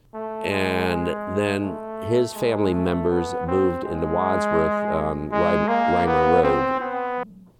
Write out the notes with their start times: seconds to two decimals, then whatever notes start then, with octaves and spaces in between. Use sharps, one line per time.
0.14 A3
0.51 G#3
0.88 G#3
1.62 A3
2.36 G#3
2.72 A3
3.10 B3
3.47 C4
3.84 G#3
5.32 G#3
5.68 A#3
6.06 B3
6.43 C4
6.81 B3